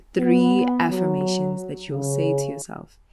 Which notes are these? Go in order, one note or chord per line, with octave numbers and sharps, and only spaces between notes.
B3
F#3
C#3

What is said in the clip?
three affirmations that you'll say to yourself